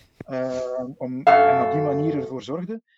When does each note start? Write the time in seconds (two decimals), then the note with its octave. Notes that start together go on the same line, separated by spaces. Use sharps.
1.27 F#2 A3 F5